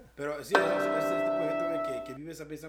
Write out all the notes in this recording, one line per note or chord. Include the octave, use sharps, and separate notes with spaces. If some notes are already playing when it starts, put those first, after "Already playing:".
C3 E3 G3 D4 E5